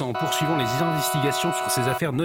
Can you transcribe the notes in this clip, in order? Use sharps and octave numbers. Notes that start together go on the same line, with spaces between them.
F#4 D#5 E5 F#5 B5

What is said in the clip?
en poursuivant les investigations sur ces affaires non